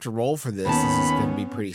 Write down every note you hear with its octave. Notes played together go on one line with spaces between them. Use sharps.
D#2 D#3 B3 C#4 A5 B5